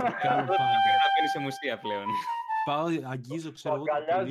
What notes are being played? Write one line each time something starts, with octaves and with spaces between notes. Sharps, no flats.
F#5
G5
A#5
B5
A#5
A5